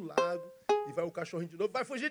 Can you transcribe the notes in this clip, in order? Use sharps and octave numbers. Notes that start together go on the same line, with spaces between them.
C5
G#4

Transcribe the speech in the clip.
lago e vai o cachorrinho de novo, vai fugir